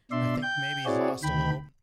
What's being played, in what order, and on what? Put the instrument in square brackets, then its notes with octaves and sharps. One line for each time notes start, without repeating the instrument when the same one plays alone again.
[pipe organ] B2 D4 D5 E5 C6
G5 G6
C4 E4 F#4 G#4 C#5 D5
D2 D#3 G5 B5